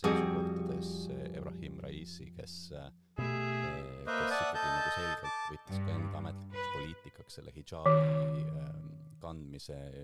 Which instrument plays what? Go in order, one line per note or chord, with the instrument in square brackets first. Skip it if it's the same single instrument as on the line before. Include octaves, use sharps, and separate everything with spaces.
[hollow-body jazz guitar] F2 [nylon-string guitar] G3 F#4 G#4
[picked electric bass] B2 A3 [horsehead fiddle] G4 E5 [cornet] G#4
[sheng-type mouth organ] A#3 B4 C5 D#5 E5
D5 E5 F#5 A5 D#6
A4 D#5 A5 G6
A5 D6
[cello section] G2
B4
[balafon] D#3